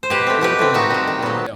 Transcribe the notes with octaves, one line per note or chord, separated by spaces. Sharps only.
C5
B2 G4 B4
A3 C4
B2 G4 B4
A3 C4
D#3 D#4 F#4
G3 C4
D#3
F#3 B3